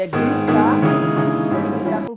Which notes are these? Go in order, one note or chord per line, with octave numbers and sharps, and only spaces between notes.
G#2 D#3 G#3 B3
G#2 D#3 G#3 B3
C#3 E3 G#3 D#4 G#4
C#3 E3 G#3 D#4 G#4
G#2 E3 G3 C#4 E4
E3 G3 C#4 E4